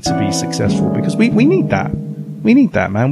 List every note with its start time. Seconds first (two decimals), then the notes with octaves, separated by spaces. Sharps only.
0.06 E3 C4 C#4 E4 D5 F#5
0.65 D#3 G3 A3 C#4 G#4
1.31 D3 D#3 G#3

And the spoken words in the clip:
to be successful because we we need that. We need that, man.